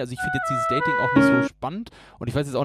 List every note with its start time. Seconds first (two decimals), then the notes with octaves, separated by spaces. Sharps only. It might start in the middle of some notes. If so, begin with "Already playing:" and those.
0.18 F#5
0.43 E5
0.80 B4
1.16 C#4 A#4